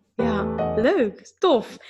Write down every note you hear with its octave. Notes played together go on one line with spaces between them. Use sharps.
E2 G4 B4
A3
E2 D#5 F#5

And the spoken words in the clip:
Ja, leuk, tof.